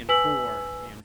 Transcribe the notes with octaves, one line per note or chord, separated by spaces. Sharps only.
B4 G#5 E6 B6 F#7